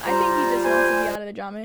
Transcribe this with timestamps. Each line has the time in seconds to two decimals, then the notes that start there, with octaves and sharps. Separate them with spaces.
0.06 G3 F4 C5 A#5
0.64 C5 G#5